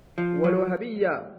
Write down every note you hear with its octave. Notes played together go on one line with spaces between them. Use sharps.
F3
F#3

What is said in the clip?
والوهبية